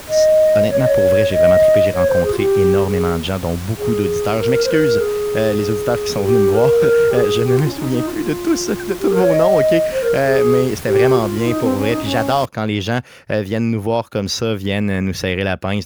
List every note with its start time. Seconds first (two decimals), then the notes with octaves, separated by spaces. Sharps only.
0.08 D#5
0.70 C#5
0.79 D#5
0.87 C#5
1.31 D#5
1.93 C#5
2.08 C5
2.23 G#4
2.33 F4
2.38 G4
2.86 G#4
3.77 G#4
4.39 A#4
4.64 C5
4.70 A#4
5.00 G#4
6.15 G#4
6.23 G4
6.54 A#4
7.11 G4
7.15 G#4
7.46 G4
7.57 F4
7.67 C#4
7.78 D#4
7.92 D#4
8.07 F4
9.00 G4
9.11 A#4
9.20 C#5
9.31 D#5
9.92 C5
10.02 A#4
10.23 G#4
10.85 G4
11.15 F4
11.46 D#4
11.62 C4
11.77 C#4
11.90 D#4
12.04 C#4